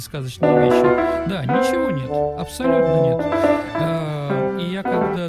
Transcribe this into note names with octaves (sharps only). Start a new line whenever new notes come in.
B2 D4
D4
E4
F4
E4
B3
C4
D3
E3 C4
D4
E4
D4
E4
C3 G3
B2 B3
A3
G3